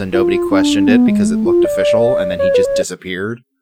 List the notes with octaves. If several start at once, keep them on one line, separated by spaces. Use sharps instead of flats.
F4
D4
B3
G#3
A3
F4
D5
C#5
B4
C#5